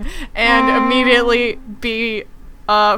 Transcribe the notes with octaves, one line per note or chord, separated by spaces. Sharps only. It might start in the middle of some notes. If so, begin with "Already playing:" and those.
C4